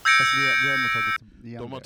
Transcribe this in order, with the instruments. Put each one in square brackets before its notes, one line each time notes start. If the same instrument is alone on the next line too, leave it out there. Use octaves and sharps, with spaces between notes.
[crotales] E6 G6 G#6 A#6 C#7 D7